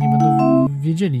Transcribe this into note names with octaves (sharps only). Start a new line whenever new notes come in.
A3 F#5
E4 F#5
C4 E5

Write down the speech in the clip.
nie będą wiedzieli,